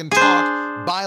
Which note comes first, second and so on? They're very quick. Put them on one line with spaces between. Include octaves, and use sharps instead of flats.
G#4 C5 D4